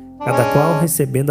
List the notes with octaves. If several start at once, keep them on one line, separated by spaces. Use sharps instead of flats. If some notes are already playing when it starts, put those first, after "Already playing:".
G#3 C#4 D4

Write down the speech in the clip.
cada qual recebendo